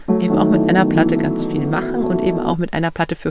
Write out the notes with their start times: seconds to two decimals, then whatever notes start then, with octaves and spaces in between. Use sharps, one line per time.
0.08 F#3 A3 E4
0.29 D#3 F#3 A3
0.51 B2 E3
0.73 B2 D#3
0.95 E3 E4
1.16 A3
1.38 B2
1.59 B2
1.81 E4
2.03 A3
2.25 B2